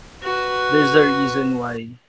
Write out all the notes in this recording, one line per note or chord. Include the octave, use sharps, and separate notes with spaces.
F#4 B4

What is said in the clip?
there's a reason why